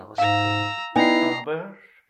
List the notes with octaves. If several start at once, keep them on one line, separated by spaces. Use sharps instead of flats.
G#2 F5 A#5 E6
B3 D#4 E4 D5 G5 G#5 A#5 C7